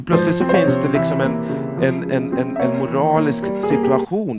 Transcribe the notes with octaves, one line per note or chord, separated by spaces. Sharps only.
F3 C5
C4
C5
C#5
C3
E3 E5
A#3
C#3
F3
G#3
C4
E5
A#3 C#5
E3
A#3
G3
G#4
A#3
G4